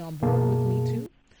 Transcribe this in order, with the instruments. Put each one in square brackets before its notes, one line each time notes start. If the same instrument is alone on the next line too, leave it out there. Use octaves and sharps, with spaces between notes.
[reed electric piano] F#2 B2 F#3 A#3 G#4 A5